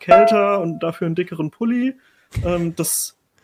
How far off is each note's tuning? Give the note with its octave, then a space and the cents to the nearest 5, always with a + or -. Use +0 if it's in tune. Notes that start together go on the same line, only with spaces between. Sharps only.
E5 +45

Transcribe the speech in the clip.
kälter und dafür einen dickeren Pulli, ähm, das